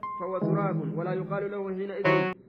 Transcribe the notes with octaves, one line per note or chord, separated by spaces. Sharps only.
C6
D#3 E3 G#3
D#3 F#3 E4 C5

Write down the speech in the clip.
فهو تراب ولا يقال له حينئذ